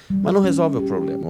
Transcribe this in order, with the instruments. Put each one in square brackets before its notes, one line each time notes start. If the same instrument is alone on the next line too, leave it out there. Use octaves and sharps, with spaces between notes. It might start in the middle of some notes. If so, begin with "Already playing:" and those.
[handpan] G3
C#4
G4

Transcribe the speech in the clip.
Mas não resolve o problema.